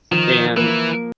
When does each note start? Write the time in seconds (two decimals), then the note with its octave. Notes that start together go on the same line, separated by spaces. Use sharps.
0.11 D#3 F3
0.56 E3 A#3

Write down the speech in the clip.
And